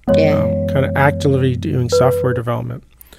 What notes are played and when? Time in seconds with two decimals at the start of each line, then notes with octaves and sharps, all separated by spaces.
0.08 F#2 E3 G#3 B3 C#5
1.92 B4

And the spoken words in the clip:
yeah. um, kind of actively doing software development.